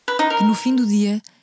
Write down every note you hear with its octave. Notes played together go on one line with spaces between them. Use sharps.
B4
D#4
A#4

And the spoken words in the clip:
que no fim do dia